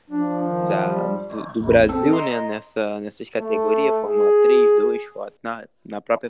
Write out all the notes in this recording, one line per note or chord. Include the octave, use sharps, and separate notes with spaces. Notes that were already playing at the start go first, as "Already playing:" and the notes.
F3 D4
D#3
G3
A1 E2
C4 A4
D#5 A#5 C6
A3
G#4